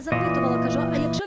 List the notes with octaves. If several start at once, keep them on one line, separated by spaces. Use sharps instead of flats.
A#2 E3 D#5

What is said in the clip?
запитувала, кажу: а якщо